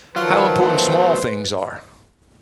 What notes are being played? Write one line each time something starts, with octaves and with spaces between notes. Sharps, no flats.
D#3 F3 F#3 F4 B4
B2 F#3 A3 C5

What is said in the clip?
how important small things are.